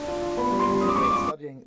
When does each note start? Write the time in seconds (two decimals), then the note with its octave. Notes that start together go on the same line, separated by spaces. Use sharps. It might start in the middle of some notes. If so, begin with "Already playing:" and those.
Already playing: D4
0.08 F4
0.22 F4
0.37 B3 B5
0.51 G3
0.59 C6
0.67 G3
0.81 C#4 D#6
0.89 D6
0.96 G#3 C#6
1.03 D6
1.10 F4